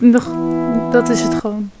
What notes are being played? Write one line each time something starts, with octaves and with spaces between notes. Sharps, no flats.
E3 B3 E4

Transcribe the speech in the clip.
nog, dat is het gewoon.